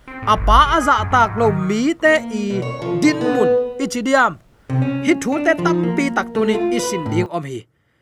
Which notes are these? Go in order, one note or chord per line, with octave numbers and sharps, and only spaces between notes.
C4
A2
G1
A#1
G#4
G#4
F#2
G2
G#2
D#3
A#3
B2
C#5
F3
D3
B3
C3
C#4
D4
F3
A#3
A3
F4
B4
A2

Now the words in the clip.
Apa aza tak lo mi te i din mun ichidiam hi thu te tampi tak tunin isin ding om hi.